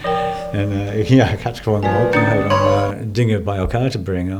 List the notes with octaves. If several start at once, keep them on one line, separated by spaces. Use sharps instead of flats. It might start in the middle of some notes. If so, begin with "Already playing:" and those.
F3 A#4 D5 G5
A#2 F3 B4 D5 G#5
D3 A3 C#4 D4 D#6 A6 C#7
B4 C#5 B5 C6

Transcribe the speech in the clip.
En uh, ja, ik had gewoon de mogelijkheid om uh, dingen bij elkaar te brengen,